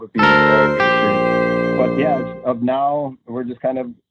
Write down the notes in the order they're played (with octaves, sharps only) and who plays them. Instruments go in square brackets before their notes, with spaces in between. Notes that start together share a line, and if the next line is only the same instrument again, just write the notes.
[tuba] D2 [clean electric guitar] A4 A#4 [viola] C5
[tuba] A#1 [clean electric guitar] G4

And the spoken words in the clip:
would be that would be a dream. But yeah, of now we're just kind of